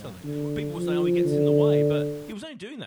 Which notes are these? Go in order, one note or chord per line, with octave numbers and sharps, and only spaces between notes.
D3
F3
D3